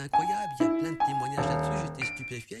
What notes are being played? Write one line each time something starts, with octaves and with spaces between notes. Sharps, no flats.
G#5
E4
G#5
D#1
D7